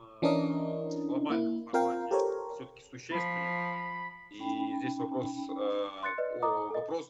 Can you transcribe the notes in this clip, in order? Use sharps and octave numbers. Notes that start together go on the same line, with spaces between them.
E3 C#4 D4 E4 A#4 D#5
A#3 E4
C4 F4 A#4 F5 G5
G4 A4 A#4 C5 C#5
F3 B5
C#4 D#4 G5 B5
C6 F#6 A6 C#7
B4 D5 D#5
D#5 A#5 D6 D#6
A4 D#5